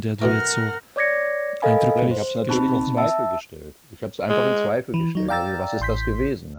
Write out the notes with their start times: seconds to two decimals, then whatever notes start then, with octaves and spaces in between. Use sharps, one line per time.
0.22 F#2 B2 A3 A#4 F#5 F6
0.96 C#5 D5 D6 G#6 A#6 C#7
1.62 A4 A#4 D#5 F5 G#5 B5
2.11 C5
2.49 C4 D#4 A5 B5
2.97 E5 A5 E6
4.30 G#3
4.94 E3
5.15 F#3 D#4
5.28 D5 F5 G5 A#5 E6 A6
5.80 A1 C6 G6 B6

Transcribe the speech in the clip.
der du jetzt so eindrücklich ja, ich habe es natürlich in Zweifel hast. gestellt. Ich habe es einfach in Zweifel gestellt. Ich habe gesagt, was ist das gewesen?